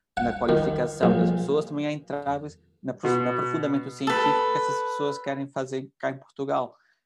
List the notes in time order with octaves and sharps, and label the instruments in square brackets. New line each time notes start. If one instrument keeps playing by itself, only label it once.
[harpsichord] F#5
D#3
A#1
[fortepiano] B2
[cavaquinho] A4 B4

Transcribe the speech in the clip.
na qualificação das pessoas, também há entraves na, aprofundamento científico que essas pessoas querem fazer cá em Portugal.